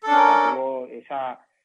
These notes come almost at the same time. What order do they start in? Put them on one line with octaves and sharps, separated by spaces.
A4 D4 C#4 A#4